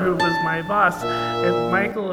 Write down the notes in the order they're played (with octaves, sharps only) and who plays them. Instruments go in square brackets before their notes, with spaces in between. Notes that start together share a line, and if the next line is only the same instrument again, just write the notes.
[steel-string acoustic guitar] A5
[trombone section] A#2 [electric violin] E5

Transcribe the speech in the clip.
who was my boss. And Michael